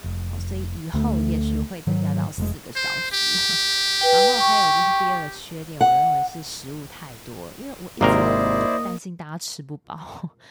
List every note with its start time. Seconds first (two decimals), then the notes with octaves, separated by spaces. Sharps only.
0.04 F1
0.93 D2 D3 A3
1.87 G#2 D#3 F#3
2.38 F1 A2 G#3
2.75 C5
3.12 G4
4.01 B4 G5
4.37 G5 C#6
5.81 F#5
8.01 G#1 C3 A#3 E4 A#4 C5 D5 D#5